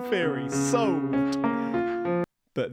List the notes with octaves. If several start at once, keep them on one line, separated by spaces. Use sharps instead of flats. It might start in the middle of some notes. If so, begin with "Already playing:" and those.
Already playing: B3
C#3
C#3
C#3
C#4
A#3
F4
F3